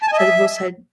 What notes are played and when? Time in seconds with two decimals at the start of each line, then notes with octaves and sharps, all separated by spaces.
0.02 A5
0.08 G#5
0.13 D#5
0.18 E5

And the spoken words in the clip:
also wo es halt